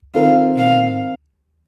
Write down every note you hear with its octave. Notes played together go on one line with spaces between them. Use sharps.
D#3 C4 F4 A#4 F5
F5